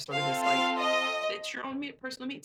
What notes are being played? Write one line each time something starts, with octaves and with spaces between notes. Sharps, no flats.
C4 F4 A4 F5
F5
D#5